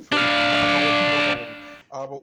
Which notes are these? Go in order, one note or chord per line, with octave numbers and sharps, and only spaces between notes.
D4 F5